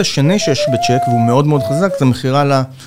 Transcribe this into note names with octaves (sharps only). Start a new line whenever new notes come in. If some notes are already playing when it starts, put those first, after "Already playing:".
C#5
E5
D5
E5
F5
E5
C#5